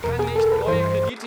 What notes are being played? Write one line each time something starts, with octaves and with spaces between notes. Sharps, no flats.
E2 B2 A#4
G#4
A4
B4
G2 E3 C5